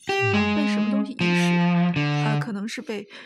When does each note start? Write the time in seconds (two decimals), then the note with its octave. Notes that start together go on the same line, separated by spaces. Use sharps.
0.09 G4
0.33 G#3
1.21 F3
1.96 D3